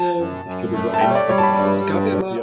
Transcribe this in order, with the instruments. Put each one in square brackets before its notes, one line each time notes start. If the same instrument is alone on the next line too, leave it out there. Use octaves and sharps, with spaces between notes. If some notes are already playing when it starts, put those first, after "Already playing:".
Already playing: [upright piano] A5
[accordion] F#2
F#2
A3
[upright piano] A5
[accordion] G3 [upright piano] G5
[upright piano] C#5
D5
[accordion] G3 [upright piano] C#5
[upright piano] A5
B5
[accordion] G2
G2